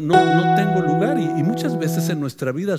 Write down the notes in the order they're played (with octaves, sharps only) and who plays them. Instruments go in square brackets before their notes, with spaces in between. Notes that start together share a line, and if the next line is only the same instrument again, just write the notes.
[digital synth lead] E3 [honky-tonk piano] F#4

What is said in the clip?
no, no tengo lugar. Y, muchas veces en nuestra vida